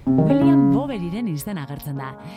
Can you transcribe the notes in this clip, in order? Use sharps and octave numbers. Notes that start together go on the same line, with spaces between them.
C3
D#3
C#4
C#3